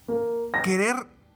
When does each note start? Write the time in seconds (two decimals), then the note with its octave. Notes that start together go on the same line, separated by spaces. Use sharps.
0.08 A#3
0.54 A#6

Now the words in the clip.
querer